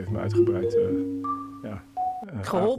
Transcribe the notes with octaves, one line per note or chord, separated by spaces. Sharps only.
G#2
F4
A#4
C#4
D6
F#5